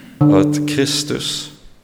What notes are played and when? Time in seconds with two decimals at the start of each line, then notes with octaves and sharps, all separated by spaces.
0.21 D3